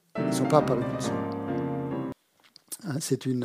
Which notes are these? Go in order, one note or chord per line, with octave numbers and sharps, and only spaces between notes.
C3 D#3 F#3 A3 D4 E5
F5
C#2 B2 G3 C4 D#5
D5
D#5
G#2 F3 A#3 C#4 D5
F2 C#3 F3 A#3 D4
C3 E3 G3 C4 C#5